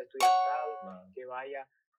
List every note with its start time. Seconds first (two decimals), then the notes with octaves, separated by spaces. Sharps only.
0.20 C#5 F#5 C#6